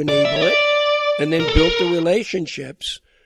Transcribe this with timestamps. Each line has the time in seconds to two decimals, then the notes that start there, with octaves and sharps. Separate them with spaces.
0.09 D5
0.25 E5
0.36 C#5
0.41 D5
1.40 A#4
1.48 A4
1.56 A#4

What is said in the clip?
enable it and then built the relationships